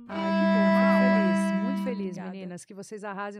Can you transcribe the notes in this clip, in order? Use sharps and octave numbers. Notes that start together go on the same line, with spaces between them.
G3 E4